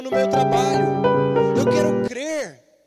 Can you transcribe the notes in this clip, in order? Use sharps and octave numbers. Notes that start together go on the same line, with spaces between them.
G3 E5
C#3 G5
G3 G5
C#3 G5
G3
B4
C#3
G3 A#4
A#2
B4
G3